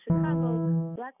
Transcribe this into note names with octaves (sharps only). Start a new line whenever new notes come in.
E3